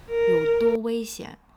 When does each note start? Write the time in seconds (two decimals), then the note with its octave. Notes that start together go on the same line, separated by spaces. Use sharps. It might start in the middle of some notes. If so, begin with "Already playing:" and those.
0.10 A#4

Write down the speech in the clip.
有多危险。